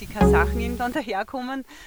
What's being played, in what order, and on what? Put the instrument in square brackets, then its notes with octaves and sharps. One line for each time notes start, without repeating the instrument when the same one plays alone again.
[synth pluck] C#2 F#3 G#4